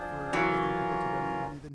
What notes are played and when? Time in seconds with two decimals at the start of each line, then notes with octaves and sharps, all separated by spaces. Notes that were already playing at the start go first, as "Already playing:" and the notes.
Already playing: F3 D4 F4 G#4 C5
0.33 E3 F#3 C#4 F4 A#4